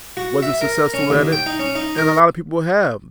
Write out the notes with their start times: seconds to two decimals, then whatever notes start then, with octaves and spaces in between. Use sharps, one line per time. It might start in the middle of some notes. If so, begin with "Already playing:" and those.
0.17 F#4
0.43 E5
0.61 A#4
0.94 C#4
1.10 D#2
1.32 G5
1.46 D#4
1.60 C#4
1.75 D#4
1.98 A#4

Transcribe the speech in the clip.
wasn't successful at it, and a lot of people have.